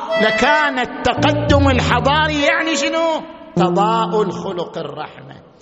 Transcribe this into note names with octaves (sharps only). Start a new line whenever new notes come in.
E5
A#1 D4
F2
D#2
C#5 B6
F3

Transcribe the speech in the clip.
لكان التقدم الحضاري يعني شنو؟ تضاؤل خلق الرحمة